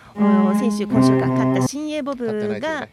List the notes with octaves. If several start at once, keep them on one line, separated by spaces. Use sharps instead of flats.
G#3
C3
C3